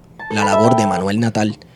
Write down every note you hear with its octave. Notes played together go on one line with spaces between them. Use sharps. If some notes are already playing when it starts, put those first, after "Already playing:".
A5
A4
B5
E5
G5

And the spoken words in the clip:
la labor de Manuel Natal,